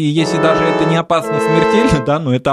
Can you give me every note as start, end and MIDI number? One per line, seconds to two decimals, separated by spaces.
0.19 0.99 52
0.19 0.99 54
0.19 0.99 63
0.19 0.99 68
0.19 0.99 69
1.23 2.08 57
1.23 2.08 64
1.23 2.08 69
1.23 2.08 70
1.23 2.08 72
1.23 2.08 76